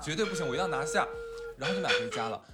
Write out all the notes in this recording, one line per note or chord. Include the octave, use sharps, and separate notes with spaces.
A#4
B4
B4
A4